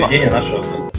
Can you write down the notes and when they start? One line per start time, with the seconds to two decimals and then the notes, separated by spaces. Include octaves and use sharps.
0.09 C#3 A#4
0.20 B4
0.23 E2
0.29 G#4
0.38 F#3
0.54 E2